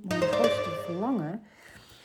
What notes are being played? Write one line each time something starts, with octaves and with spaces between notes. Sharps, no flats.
D#4
C5
D5
D5